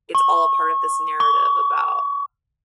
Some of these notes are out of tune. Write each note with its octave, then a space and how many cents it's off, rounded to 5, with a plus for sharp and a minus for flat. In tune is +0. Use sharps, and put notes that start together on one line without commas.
C#6 -25
C#6 +35